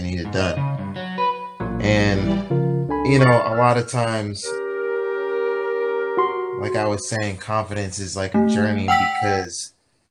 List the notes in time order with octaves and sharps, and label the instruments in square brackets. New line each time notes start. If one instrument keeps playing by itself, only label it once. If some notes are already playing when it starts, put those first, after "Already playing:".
[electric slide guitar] G#2
D#5
C#3
G2
F#3
B4
[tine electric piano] A1 A#2 F#3
[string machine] E3 G3 D5
[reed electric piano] C#3 F3 F4 A#4
C#2 D4 A4 G#5 B5
C#6 F6 A6
E6 F6
[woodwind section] C#4 G4 A#4
[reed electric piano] F#4 C6
[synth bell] A3
F#5 G5 E6 B6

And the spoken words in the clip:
needed done. And, you know, a lot of times, like I was saying, confidence is like a journey because